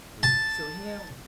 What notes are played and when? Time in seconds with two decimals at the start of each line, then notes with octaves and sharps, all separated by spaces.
0.23 A5